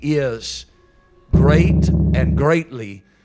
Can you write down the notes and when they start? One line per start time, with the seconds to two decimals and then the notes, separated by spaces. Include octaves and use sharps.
1.33 D2 G#2 E3 F#3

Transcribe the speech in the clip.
is great and greatly